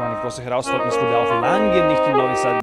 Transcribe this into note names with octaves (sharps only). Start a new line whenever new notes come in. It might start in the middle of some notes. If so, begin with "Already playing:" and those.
Already playing: C4 D#4
A#2 F3 C#4
D#4
A#3 C#4
F4
C3 D#3 C4 D#4
G#4
A#2 F3 D#4 G4